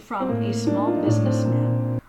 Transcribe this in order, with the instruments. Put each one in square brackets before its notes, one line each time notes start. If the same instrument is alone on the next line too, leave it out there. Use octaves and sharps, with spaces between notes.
[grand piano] C4
[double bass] A2 [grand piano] A#3
[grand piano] D4
D#4
F4
D#4
[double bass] A2 [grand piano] D4
[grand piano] C4
[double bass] A#2